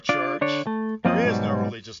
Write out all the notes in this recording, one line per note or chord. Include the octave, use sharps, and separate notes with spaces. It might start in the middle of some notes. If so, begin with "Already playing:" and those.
D4 F4 D5
D3 D4 C#5
A3
F#2 F3 A#3 C4 F4 D#5
G#2 B2 F#3 G3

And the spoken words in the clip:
church, there is no religious